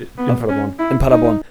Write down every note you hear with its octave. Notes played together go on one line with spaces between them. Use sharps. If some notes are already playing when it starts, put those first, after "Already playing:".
B3
C#4
E4
D#4